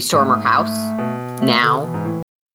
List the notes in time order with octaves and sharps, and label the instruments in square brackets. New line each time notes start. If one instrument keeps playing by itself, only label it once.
[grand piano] G#2 [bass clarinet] A3
[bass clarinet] A3
[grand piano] B2
[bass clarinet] A3
D3
[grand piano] B2 [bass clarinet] E3
[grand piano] G#2
A2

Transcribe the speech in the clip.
storm her house now.